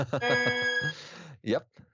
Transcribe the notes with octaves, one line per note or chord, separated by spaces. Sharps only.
B3 G#6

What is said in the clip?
yep.